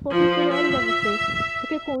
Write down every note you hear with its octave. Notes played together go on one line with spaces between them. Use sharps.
F3
E5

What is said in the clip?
fossem inferiores a você, porque com